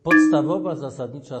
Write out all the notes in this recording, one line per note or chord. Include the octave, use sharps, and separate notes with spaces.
D#4 G#6 A6